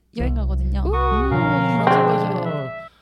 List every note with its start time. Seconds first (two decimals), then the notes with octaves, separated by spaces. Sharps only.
0.20 C2
0.93 F#4 C#6 D#6
1.31 B2 D3 F3 C#4 A#4 F5
1.87 G#3 C4 D4
2.45 E5